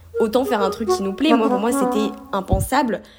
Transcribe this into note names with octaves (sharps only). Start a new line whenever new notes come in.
A#4
G#4
A#4
G#4
F#4
A#3
C#4
B3
C#4
B3
C#4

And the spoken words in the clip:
autant faire un truc qui nous plaît. Moi, pour moi, c'était impensable